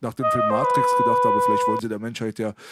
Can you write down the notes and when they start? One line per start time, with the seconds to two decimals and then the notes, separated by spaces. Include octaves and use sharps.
0.23 D#5
0.37 D#5
0.50 C5
0.63 B4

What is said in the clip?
nach dem Film Matrix gedacht habe, vielleicht wollen sie der Menschheit ja